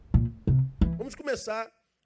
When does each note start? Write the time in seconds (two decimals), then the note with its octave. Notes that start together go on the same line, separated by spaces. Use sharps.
0.14 A#2
0.47 C3
0.81 E3